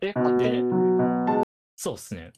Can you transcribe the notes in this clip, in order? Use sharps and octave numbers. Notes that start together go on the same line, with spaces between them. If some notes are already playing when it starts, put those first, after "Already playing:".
B2
B2
F#3
B2
G#3 A5